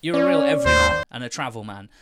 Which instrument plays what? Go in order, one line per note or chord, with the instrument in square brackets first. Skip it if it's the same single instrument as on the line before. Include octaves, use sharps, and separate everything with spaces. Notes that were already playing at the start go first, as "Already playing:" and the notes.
[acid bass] C#4 [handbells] D5
[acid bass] D#2 [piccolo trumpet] C5